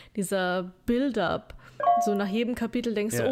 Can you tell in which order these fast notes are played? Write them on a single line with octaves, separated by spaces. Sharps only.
D5 C#6 F5